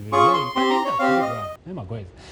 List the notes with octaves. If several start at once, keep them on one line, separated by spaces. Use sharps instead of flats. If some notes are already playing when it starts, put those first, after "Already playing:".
C#4 F4 G#4 C#6
C6
C4 G4 C6
A#5
C#5
C4 G4 F5
D#5